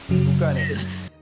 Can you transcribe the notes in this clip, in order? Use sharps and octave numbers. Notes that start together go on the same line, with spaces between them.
F#2 C#3 F#3